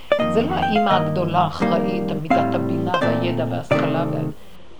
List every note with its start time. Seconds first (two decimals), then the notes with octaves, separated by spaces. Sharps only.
0.12 D5
0.19 F2 C3 D#3 A#3 D#5
0.62 G5
0.76 F5
0.90 G2 D#3 A#3 D#5
1.60 F2 D#3 G3 A#3
2.30 A2 G3 C4 F5
2.94 C5
3.01 A#2 A3 C4 D5
3.71 C3 D#3 A3 C4 D5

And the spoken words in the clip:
זה לא האימא הגדולה, האחראית, המידת הבינה והידע וההשכלה. וה...